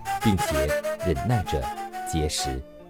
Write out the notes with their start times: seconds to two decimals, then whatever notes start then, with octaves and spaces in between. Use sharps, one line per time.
0.06 G5
0.21 G#5
0.38 G#5
0.47 E5
0.53 D#5
0.68 D5
0.84 D#5
0.99 E5
1.15 F5
1.30 F#5
1.46 G#5
1.62 G#5
1.76 G5
1.92 F#5
2.38 F#5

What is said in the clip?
并且忍耐着结实。